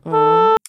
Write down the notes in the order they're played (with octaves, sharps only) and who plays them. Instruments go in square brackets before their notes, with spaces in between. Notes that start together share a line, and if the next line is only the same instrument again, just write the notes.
[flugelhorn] A4